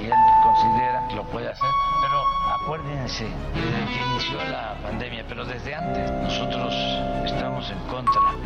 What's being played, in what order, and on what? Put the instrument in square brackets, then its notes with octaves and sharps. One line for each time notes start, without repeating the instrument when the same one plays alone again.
[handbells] A5
[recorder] C#6
[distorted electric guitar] E3
C#2
B3
B4
E4
C4
[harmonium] C3 G3 F5
[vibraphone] C#6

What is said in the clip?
él considera lo puede hacer, pero acuérdense, desde que inició la pandemia, pero desde antes, nosotros estamos en contra